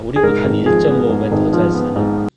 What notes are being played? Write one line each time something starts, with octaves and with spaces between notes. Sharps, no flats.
G#4
G#2 A#4
G#1
F3 G#4
B3
G#2
G#1
F3
B3
G#2